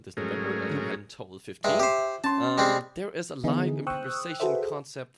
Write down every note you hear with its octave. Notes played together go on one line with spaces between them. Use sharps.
G#2 F#3 A3 C#4 G#4 A#4
G2 G#3 E5
G4 C5
C#4 A5 C6
G3 G#3 C4
D3 E3 B3 D#4 E4 G#4
C5 G5 C#6 D#6 E6 F#6
F#4 G#4 A4 B4 C5 E5